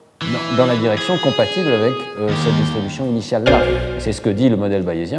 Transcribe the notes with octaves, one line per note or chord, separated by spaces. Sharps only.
E3
G#4
D#2 G4
B1 B2 C5 D5 G#5 F6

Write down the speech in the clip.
dans, la direction compatible avec euh, cette distribution initiale-là. Et c'est ce que dit le modèle bayésien.